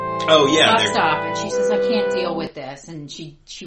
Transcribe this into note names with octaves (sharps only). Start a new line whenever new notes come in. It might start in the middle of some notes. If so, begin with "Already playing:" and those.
Already playing: A2 E3 G3 C5
B4
C2 C3 G3 B4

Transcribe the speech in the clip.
Oh yeah, bus stop and she says I can't deal with this and she she